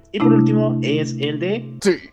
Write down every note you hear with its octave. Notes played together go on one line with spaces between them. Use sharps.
C3 A3 D4 E4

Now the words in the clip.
Y por último es el de... Sí,